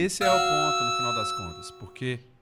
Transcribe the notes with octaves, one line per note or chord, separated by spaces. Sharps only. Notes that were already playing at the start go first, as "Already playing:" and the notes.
F#4 F5 E6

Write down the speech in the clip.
esse é o ponto, no final das contas, porque